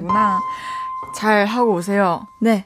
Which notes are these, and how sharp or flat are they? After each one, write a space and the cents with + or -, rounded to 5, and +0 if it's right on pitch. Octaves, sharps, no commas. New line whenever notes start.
C6 -15
C6 -5